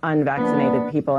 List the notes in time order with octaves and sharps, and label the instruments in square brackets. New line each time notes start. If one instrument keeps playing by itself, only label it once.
[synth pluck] F3 A#3 B6 [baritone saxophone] B3 [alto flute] D4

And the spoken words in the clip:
unvaccinated people.